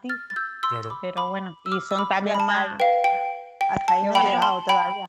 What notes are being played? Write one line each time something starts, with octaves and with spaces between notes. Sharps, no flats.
F6 A6
A6
E6 G6
C6 E6
B5 D6
B5 D6
E6
D6 F6
E6
B5 D6
B5
A5
B4 F5 G5
G5
G5
A5
G5 B5
A5 C6
G5 B5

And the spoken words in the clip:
ti. Claro. Pero bueno, y son también más hasta ahí no he llegado todavía.